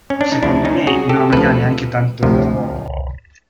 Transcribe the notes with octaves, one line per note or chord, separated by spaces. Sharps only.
C#4
D4
D#4
D2 C3 F3 D4 E4
C#4 D#4
F#4 G#4
G4 A4
D2 C3 F3 A4 B4
D2 C3 F3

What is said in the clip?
secondo me, in una maniera neanche tanto